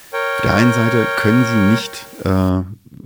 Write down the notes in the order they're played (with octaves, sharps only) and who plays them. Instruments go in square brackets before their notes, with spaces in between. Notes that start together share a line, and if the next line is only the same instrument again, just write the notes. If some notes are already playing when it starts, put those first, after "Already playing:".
[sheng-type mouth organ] A#4 C#5 G5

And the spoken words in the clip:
Auf der einen Seite können Sie nicht äh,